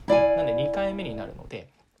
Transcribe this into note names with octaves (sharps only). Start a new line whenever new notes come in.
E4 D5 F5 G#5